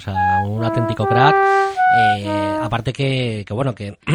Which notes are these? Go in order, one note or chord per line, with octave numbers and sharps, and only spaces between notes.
G#5
E4
G4
F#5
D#4